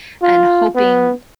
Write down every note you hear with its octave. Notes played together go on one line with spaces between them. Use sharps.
F4
B3